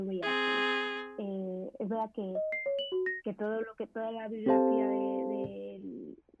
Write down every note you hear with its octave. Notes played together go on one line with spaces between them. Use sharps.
C4 G#4
D#5
C7
C#5
F#7
F#4
A#6
C4 G4 A4 C5 F5 A5